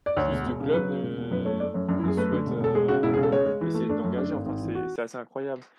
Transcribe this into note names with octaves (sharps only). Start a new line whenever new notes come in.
D5
D2 C#5
E1
E1
C#3
F#3 B4
C#3
E1
E1
F#2 B4
A3 C#5
A3 D5
F#2 C#5
F#2 D4
E4
F#2 G#4
A3 B4
D3
E1
E1 A4
G#3 G#4
C#3 F#4
E1 E4
G#4
C#3
A4
G#3 C#5
G#3
E3
A3
A3 D4
F#2 C#4
A3 D4
G#1
G#1
E3
F#4